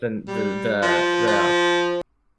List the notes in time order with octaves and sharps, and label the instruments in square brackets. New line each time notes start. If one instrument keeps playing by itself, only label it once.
[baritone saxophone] G3
F3
F3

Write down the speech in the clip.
the the the, the